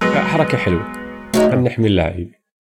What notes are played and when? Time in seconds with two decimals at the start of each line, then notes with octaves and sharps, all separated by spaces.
0.01 F#3 G#3 B3
1.34 F#3 G#3 A3 D#4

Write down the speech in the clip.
حركة حلوة. آه. خلينا نحمي اللاعبين